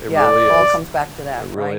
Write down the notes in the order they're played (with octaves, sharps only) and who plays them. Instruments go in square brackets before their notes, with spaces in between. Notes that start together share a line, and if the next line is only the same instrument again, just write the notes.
[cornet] D5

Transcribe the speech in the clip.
It yeah. really is. all comes back to that, It really right?